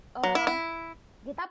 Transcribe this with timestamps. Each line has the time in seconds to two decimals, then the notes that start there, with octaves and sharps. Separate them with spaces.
0.24 F#3
0.35 E4
0.47 E4